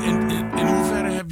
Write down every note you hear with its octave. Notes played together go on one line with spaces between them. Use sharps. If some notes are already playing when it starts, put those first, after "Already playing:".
Already playing: A1 A2 F#3 A3 D6
D2 D3 F#3 G5 B5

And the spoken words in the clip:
in, in hoeverre heb